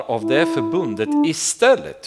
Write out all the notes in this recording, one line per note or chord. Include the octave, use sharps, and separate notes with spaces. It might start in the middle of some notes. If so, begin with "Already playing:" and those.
E4
D4